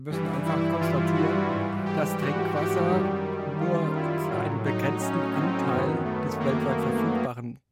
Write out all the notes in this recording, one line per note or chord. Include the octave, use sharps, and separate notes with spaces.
G2 E3 G3
E4
F4
F#4
G#2 E3 G3
G4
F#4
G4
F#2 D#3 G3
F4
E4
A2 F#3
D#4
C#4
C4
F#2 D#3 F#3 B3
A3
A#3